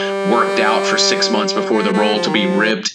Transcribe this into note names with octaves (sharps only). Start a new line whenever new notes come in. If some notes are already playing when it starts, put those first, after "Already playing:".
Already playing: G3
A3
A3
F3
D#3
F3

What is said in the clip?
worked out for six months before the role to be ripped.